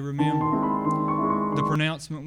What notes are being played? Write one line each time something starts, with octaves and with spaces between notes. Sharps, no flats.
D#3 A5
C6
G#3 C4 E4
B5
D#3 C6
C#6
G#3 C4 E4
C#6
D#3 C6